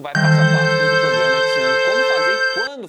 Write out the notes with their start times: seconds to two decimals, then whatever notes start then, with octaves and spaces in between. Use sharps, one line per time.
0.15 D#3 E3 G3 A4 C5 G6